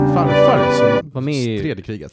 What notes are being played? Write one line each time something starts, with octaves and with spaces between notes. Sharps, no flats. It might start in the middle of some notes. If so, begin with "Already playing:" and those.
Already playing: E2 C#3 G3 D4 G4
B4 D5
B4 D5